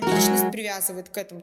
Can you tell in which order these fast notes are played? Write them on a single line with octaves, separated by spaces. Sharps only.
A#4 F#4 G#3 F#3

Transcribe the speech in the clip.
личность привязывает привязывает к этому.